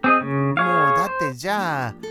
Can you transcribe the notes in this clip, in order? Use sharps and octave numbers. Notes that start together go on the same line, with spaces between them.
C4 G#4 D#5
C#3
G#4 C#5 F5
C5